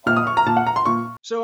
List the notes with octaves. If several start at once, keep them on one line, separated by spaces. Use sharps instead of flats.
A#2 F6
D#6
C#6
A#5
A#2 A5
F#5
A#5
C6
A#2 C#6